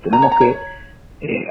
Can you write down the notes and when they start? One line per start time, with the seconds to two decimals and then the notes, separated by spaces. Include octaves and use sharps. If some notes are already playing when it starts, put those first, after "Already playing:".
0.13 A#5
0.22 C#5
0.32 A#5
0.41 C#5